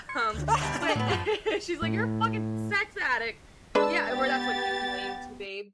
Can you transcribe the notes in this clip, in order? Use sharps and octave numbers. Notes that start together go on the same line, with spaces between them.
C6 G#6 C#7
D2 D3
G#2 B2 G3
D4
A2 F#3 B3
F#2 F3
A2
G#3 D4 B4 A5 E6
B3 G4 A6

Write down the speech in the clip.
Um, but she's like, "You're a fucking sex addict." Yeah, or that's what he claimed to be.